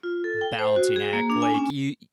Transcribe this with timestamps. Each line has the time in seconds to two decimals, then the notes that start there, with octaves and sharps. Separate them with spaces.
0.03 F4
0.24 A4
0.41 G5
0.59 C5
0.76 F#4
0.96 G#4
1.13 A#3
1.30 D4
1.42 G#5
1.54 C#4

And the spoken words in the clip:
balancing act. Like you